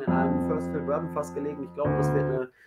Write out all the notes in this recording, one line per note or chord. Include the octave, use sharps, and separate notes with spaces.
F2
D2